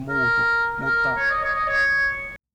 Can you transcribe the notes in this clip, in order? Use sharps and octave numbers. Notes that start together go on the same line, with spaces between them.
A#4
A#4
C#5
D#5
C#5
D#5
C#5